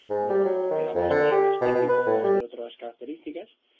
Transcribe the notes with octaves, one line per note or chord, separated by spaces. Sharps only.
G#2
G3
F#3
D#3
F2
D3
G4
B2
B2
B4
A2
G3